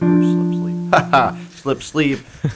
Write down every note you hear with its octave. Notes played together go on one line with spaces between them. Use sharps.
F3 D4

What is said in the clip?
or slip sleep, slip sleeve.